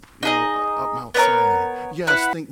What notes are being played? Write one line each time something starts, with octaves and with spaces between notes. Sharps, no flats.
D#4 G#4 D#5
B3 D#4 A#4 C#5
E4 B4 F#5